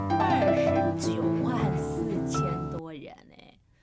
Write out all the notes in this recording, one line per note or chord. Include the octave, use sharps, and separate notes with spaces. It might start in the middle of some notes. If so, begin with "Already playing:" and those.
Already playing: G2
E3 G5
A5
C3 G5
D5
E3 E5
D5
G2 E5
G5
E3
A2
E3
C3
D2
D3
E3
C3
D2 E6
D3